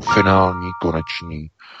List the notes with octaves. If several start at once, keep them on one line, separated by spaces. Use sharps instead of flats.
A#5 D6 F6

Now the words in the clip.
Finální, konečný